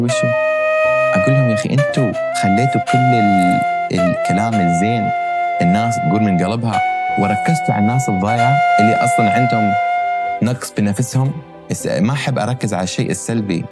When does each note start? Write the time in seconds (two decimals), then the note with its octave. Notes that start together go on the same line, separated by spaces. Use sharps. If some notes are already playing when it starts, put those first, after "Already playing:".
0.09 E5
0.12 D#5
1.78 D5
1.96 D#5
2.14 E5
2.32 F5
2.87 F5
3.98 E5
4.07 D#5
4.16 E5
4.25 F5
4.52 F5
6.73 F#5
8.27 F#5
8.37 F5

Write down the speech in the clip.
وشو. أقول لهم يا أخي أنتم خليتوا كل ال... الكلام الزين الناس تقول من قلبها وركزتوا على الناس الضايعة اللي أصلا عندهم نقص بنفسهم. ما أحب أركز على الشيء السلبي.